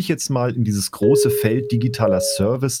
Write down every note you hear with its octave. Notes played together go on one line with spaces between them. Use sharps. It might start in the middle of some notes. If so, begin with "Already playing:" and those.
G#4
C#5